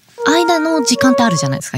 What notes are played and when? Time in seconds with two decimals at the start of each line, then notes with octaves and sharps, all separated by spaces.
0.20 A#4
0.97 C#5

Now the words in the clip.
間の時間ってあるじゃないですか。